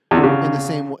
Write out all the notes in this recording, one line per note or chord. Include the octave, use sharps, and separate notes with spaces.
E2
D3
C#3